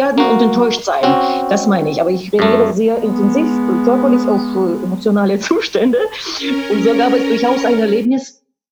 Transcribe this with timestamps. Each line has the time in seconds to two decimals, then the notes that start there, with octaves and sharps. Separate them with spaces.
0.18 A#3 F#4
1.03 C4 C#4 F#4
2.39 F#2 A3
3.01 G#3 B3
6.34 C#4 A#4